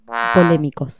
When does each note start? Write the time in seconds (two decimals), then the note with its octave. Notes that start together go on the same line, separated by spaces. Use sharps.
0.10 A#2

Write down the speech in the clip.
polémicos.